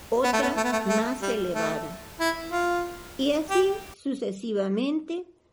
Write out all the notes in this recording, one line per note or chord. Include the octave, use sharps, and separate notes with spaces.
B3
A3
B3
A3
B3
A3
A3
G3
A3
E4
F4
G4